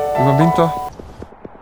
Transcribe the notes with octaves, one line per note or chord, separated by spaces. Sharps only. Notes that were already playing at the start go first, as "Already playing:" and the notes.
Already playing: A4 D5 F#5
E5 A5
F#5 B5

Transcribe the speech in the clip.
über den Winter.